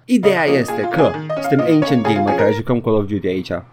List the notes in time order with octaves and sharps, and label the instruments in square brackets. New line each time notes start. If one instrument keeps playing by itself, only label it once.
[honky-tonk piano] C#3 D#5
F3 A#3 C#4
A#2 G#4
F4
A#3 C#4
G#4
D#3
D#5
C#4
F5
A#2 D#5
A#3 C#4 C#5
C#3 G#4
F4
F3 C#4 G#4
A#4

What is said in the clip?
Ideea este că suntem ancient gamer care jucăm Call of Duty aici.